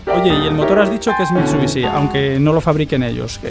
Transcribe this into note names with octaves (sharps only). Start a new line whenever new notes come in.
G4 A#4 D5 E5 G5
D#1 G3 D#4 D#6 A6
D#4 E4 G4 A#4 C#5
G5 G#5 C6 G6 A6
B2 D3 E3 C#4
G#3 F#4 G#4 A5 F7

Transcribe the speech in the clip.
Oye, y el motor has dicho que es Mitsubishi, aunque no lo fabriquen ellos.